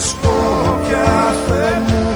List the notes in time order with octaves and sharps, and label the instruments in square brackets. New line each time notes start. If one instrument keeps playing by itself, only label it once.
[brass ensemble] A3 D4 A4 D#5 E5